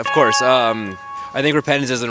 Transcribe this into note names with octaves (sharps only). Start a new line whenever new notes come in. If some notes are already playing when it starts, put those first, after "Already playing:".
C#5 G#5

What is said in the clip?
of course. Um, I think repentance is an